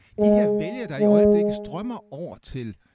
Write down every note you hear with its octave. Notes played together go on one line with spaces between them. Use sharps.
G#3
G#3